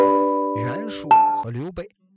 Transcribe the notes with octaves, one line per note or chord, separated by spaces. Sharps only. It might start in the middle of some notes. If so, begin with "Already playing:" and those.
Already playing: D4 G4 B4 D5 B5
A5